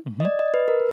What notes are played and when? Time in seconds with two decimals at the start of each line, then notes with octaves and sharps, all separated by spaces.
0.20 D#5
0.25 D5
0.39 D#5
0.54 B4
0.68 A#4